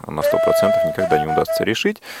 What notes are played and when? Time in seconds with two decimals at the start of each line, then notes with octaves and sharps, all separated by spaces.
0.22 D5
0.31 E5
0.99 E5
1.09 F#5
1.28 F#5
1.48 E5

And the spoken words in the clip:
на 100% никогда не удастся решить,